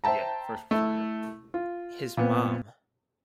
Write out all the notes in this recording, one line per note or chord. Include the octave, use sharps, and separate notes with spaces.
C5 E5 G5 A5 A#5
A3 E4
F4
A#2 B3 C4